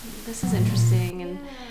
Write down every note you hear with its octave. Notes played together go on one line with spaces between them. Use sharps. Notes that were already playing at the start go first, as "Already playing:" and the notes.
F#3
A2
A#2